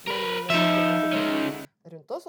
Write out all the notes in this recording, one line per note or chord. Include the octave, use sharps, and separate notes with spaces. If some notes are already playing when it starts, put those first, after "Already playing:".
A#4 B4
F3 D#4 E5
G#3 C#4